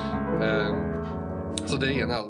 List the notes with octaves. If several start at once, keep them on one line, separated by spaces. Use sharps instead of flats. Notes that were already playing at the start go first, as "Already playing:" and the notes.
Already playing: C#2 A3
C#2
B4
E3 A4
G#3
B4
E2
A3
F#2
F#2
A3 D#4
E2
E2
B3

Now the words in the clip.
ehm, så det är ena.